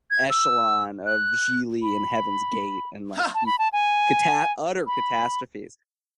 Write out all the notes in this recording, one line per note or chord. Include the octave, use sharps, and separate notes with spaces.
G#6
E6
F#6
B5
A5
B5
A5
G#5
B5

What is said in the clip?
echelon of Gigli and Heaven's Gate and like the cata- utter catastrophes.